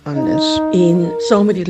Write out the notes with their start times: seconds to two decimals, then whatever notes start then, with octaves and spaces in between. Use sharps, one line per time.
0.15 D#4
0.91 A#4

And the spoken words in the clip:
anders. En saam met die